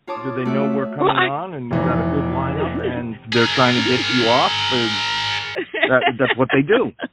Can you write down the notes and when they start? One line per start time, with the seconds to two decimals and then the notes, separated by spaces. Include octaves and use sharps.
0.07 F4 C#5 A5 D6 D#6
0.45 A3 F#4 E5
1.71 F1 E3 D#4
3.33 G#4 A#4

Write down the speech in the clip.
do they know we're coming Well, I- on and you got a good lineup and they're trying to get you off? Is- that, that's what they do.